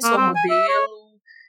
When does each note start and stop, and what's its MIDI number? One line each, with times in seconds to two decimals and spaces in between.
0.04 0.14 58
0.17 0.29 60
0.36 0.44 80
0.50 0.68 76
0.68 0.85 73